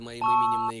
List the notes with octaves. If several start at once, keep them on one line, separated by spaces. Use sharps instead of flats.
A5 C#6 E6